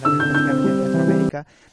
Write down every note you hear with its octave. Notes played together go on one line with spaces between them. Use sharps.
D3 E6
D3 G6
D3 G6
C4
G3
C4
E3
G3